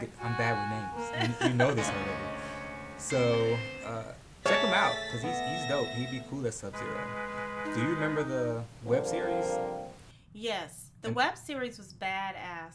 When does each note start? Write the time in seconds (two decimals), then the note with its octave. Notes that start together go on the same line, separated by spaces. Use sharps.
0.19 F#4 G#5
0.94 A#3
1.78 D2 G#3 C#4 D5 D#5 F5
3.11 B3 C4 C5
4.46 A3 G#4 C#5 A6 B6
5.24 B3 E5 A#6
6.72 G#3 B4
7.65 D#4
8.86 D3 F3 G3 A#3 C4 A#4